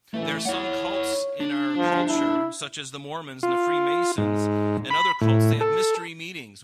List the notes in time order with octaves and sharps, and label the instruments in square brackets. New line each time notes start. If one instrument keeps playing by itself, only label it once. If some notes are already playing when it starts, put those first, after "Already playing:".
[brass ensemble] A1 E3 [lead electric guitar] A3
[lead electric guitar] E4 F#5 [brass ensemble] C#5
[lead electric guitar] D4
[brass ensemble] G1 G#2 [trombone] F3
[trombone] E4
[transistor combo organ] F4
G#2
B5
A2
A4